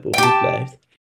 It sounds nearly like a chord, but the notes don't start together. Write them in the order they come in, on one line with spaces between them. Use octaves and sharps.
G5 G4 A5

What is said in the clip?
Bull goed blijft.